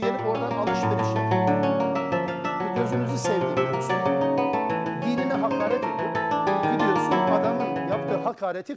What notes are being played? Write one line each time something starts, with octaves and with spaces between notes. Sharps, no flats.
G3 E5
A#2
C#4 F5
A#3
F#3 F5
A2
A2
A3
F#3
D3
C#4
A#3
A#3 E5
F3 E5
F3 F5
D4 E5
F#3
B2
B2
A#3
F3 F5
C3
C3 E5
A#3
F#3 D5
C#3
D#4
B3
A3
E3
E3
C#4
F#3 C#5
C#3
D#4 C5
C#5
A#3 C5
A3 A#4
E3
E3 A4
D4
G3 G#4
D#3
D4 F4
A#3
F#3 E4
C#3
C#3
B3
E3
C#3
B3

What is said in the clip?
gelip oradan alışveriş yapıyor. E gözünüzü sevdiğim ben Müslüman. Dinine hakaret ediyor. Gidiyorsun adamın yaptığı hakareti